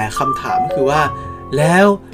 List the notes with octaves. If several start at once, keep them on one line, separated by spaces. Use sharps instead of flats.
D6
F#5
C#5
C#6
C5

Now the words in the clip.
คำถามก็คือว่าแล้ว